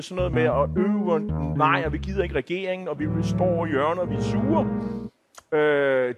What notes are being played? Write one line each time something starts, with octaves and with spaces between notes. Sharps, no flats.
C2
B2
D#2
G#3
D#2
C#3
C#2
D2 A2 E3 F#3
B1 A2 G3 G#3 A#3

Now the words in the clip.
sådan noget med at øve nej, og vi gider ikke regeringen, og vi står over hjørnet, og vi er sure. Øh,